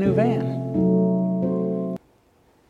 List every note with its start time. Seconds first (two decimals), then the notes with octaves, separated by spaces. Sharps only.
0.05 C3 F3 A3 C#4 A4
0.74 F#3 A3 D#4
1.42 A3 C4 F#4 C5